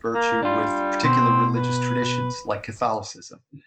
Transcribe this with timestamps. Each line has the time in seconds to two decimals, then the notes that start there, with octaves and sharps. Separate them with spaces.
0.14 A#3
0.43 G3 D4 F4
1.03 B2 C4
1.56 B4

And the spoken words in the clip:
virtue with particular religious traditions like Catholicism.